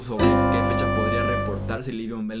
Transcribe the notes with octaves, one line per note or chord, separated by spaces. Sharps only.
G1 C4 F4 B4 C5 D5 F#7